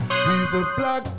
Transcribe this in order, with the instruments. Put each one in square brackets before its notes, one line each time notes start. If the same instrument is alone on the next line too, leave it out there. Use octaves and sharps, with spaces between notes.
[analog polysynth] C#5 C6 D#6 F#6 G6 C7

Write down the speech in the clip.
he's a black